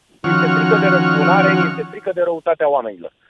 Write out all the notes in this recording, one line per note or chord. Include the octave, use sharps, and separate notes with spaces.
D#3 F3 C#4 F#4 C#6 F6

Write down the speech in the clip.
Este frică de răzbunare, mi este frică de răutatea oamenilor.